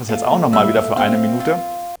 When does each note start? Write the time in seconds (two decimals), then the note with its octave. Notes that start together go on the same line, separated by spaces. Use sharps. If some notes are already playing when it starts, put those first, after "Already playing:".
0.09 A3 F4
0.31 A3
0.53 G3 E5
0.75 A3
0.97 C4 F5
1.40 F4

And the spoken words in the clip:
das jetzt auch noch mal wieder für eine Minute